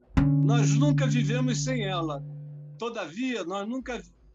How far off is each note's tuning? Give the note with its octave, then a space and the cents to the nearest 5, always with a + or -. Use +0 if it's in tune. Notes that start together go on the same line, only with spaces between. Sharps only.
D3 +0 C#4 -10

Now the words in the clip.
nós nunca vivemos sem ela. Todavia, nós nunca